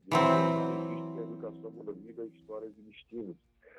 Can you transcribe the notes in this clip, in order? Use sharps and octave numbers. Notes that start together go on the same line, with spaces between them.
E3 F#3 C4